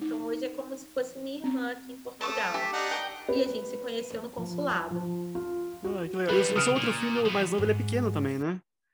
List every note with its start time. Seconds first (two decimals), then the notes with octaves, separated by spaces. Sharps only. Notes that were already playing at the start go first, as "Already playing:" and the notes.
0.01 D#4
1.44 C4
2.21 A3 A5 C#6 D#6
2.54 G4
2.73 D4 D#4 F#5
2.91 G5 D#6
3.29 B4
4.37 F3
4.68 A5
4.91 F3
5.35 F4
5.84 F#4
6.29 F#2 G3 B4
6.56 C#3 D#6 F6 D7
6.76 A#2
7.26 F3 B3
7.58 G#2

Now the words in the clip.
Então, hoje é como se fosse minha irmã aqui em Portugal. e a gente se conheceu no consulado. Ah, que legal. E o, seu outro filho mais novo, ele é pequeno também, né?